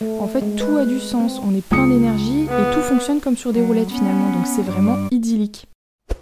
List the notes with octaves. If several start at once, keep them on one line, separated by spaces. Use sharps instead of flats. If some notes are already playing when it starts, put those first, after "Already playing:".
A3
G#3
B4
C4
C#2 D#6 C#7
B3
F#3
B3 C#4
G2 D5